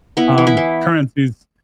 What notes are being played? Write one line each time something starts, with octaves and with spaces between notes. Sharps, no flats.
B3 E4
E3
E4
E3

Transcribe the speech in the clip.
um, currencies